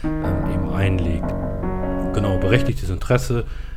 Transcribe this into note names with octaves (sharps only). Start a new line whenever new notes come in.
D#3
F#1
F#1
F#1
F#1
F#1
F#1
F#1
F#3
C#4
F#3
C#4
C#4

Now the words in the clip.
ähm, eben einlegt. Genau, berechtigtes Interesse